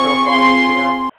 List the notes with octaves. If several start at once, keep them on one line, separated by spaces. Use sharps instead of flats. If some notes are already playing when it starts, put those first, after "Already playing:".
Already playing: C4 F4 G#4 C#6
C4 F4 G#4 C6